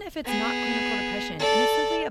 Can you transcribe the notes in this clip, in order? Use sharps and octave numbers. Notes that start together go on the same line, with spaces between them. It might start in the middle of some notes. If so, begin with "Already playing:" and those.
B3 G#4
A4 D5